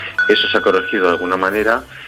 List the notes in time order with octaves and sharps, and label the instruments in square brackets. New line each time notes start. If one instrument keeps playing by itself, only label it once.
[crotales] F#6